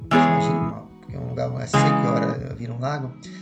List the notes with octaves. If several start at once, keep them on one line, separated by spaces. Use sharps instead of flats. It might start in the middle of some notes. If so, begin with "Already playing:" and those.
E3 G#3 B3 G#4 C#5
C#3 E3 G#3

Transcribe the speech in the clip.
você imagina uma, é um lugar mais seco e hora vira um lago,